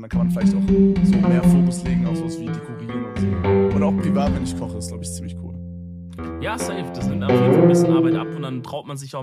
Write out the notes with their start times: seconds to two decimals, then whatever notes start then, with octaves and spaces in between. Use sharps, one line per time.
0.13 F3
0.41 G3
0.68 G3
0.96 F3
1.12 E3
1.23 F3
1.43 F3
1.85 F3
2.06 E3
2.47 D3
2.89 B2
3.16 G2
3.32 F2
3.44 G2
3.71 G2
3.98 F2
4.26 F2
6.18 E2
6.59 F2
7.00 G2
7.29 B2
7.57 F3
7.84 E3
8.11 D3